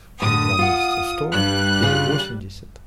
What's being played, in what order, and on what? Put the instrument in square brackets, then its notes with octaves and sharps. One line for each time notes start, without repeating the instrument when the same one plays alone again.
[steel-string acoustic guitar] A2 D3 [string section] D#6
[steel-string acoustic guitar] F4 F#5
[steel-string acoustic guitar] G2 [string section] G3 F#6
[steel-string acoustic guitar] C#3 F4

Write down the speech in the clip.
через два месяца, 100 или 80?